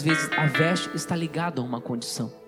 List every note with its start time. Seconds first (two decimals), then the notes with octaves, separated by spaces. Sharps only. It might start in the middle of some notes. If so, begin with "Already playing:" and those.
0.09 C#4 D#4
0.32 D#4 F4
0.55 D4 E4